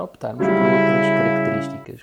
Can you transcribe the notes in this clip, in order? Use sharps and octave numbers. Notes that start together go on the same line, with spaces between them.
C#3 F#3 G3 E4 F4